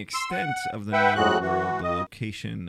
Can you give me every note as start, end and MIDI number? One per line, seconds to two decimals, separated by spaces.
0.14 0.29 84
0.14 0.29 88
0.31 0.69 78
0.93 1.14 71
0.93 1.14 76
0.93 1.14 78
0.93 1.14 79
1.16 1.38 41
1.16 1.38 45
1.16 1.38 56
1.16 1.38 66
1.16 1.38 90
1.41 1.81 52
1.41 1.81 66
1.83 2.03 41
1.83 2.03 75